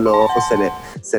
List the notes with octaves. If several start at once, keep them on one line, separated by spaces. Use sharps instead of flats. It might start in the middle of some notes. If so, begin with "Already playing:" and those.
C6
A5
G#5
F#5
C6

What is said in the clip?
los ojos se le, se